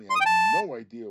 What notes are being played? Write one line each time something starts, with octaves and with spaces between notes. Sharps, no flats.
C6
D#6
G5
A5